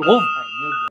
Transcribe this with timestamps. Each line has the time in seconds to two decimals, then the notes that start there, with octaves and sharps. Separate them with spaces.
0.02 D#6 F6 E7 F7
0.72 F#6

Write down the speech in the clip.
רוב האנרגיה